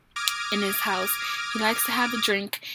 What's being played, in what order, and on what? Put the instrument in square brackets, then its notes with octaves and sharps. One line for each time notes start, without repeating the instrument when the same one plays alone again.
[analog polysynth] D6 D#6 F6 G#6 A#6 D7